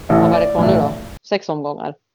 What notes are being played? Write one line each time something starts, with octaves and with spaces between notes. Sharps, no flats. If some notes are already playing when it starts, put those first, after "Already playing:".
A1 A2 E3 A3
D5
B1 A2 E3 A3